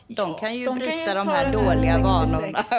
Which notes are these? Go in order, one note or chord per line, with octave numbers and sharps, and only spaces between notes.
A1 C4